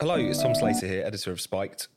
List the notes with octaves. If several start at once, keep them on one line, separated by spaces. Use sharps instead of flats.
D3 F#3 B3 D#4 D5
E5
F#3 A#3 D4 F#5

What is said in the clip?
Hello, it's Tom Slater here, editor of Spiked.